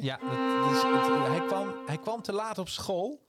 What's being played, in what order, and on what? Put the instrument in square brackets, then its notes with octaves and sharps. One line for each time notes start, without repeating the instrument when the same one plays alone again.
[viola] C4 A#4